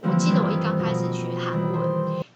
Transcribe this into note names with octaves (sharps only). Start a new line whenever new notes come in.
D3 E3 F3 G3 A#3 C4
G2 D#3 E3 G3
F2 B2 D#4
D#3 E3 G3
C5